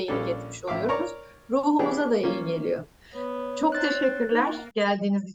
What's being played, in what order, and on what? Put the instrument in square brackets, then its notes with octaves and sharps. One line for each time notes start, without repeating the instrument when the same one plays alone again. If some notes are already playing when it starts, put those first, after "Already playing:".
[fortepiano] A#1 G3 C#4 D4 A4
A1 E5 F5 D6
A#4 C#5 D5 A#5 C#6
B3 D4 E4 G4 G#4
A#3 C#4 F4
[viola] B3 [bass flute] C#5
[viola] C4 [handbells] F#6 A6
[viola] A#3 [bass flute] D#4